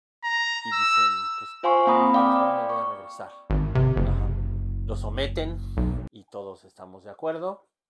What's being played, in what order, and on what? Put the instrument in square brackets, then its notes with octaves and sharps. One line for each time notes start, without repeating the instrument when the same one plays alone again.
[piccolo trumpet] A#5
E6
[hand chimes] F4 C5 F5 G#5 C6 C#6
A#3 C4 F5 A#5 B5 D#6
D5 F5 G5 D6
D5
C#6
[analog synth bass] G#1
C3
F#1
B1